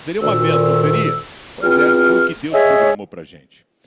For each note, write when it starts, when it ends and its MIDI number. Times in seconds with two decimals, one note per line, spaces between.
0.22 1.19 38
0.22 1.19 46
0.22 1.19 51
0.22 1.19 88
1.63 2.27 40
1.63 2.27 60
1.63 2.27 65
1.63 2.27 89
2.53 2.90 68
2.53 2.90 73
2.53 2.90 75
2.53 2.90 76